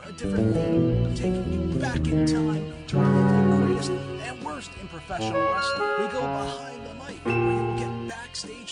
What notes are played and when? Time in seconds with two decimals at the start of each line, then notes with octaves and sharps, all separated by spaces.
0.24 G2
0.38 A2
0.55 E3
0.77 B2
0.92 A#1
1.24 F#3
1.45 E2
1.75 C3
1.94 D#2
2.12 D#3
2.93 G2 C#3 F#4
5.18 A2
5.34 C#5
5.57 F6
5.80 G#4
6.19 C#3
7.25 A#2 G4 E7